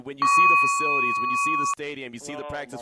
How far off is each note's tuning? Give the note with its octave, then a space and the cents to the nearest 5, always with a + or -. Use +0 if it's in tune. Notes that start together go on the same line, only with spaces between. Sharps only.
C#6 +25